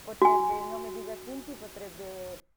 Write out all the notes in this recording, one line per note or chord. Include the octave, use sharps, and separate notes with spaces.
F#4 G#5